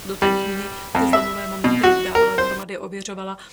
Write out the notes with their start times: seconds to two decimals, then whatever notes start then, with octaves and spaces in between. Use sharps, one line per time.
0.22 G3
0.95 F2
1.13 E5
1.64 B2
1.83 F#4
2.15 A#4
2.38 C5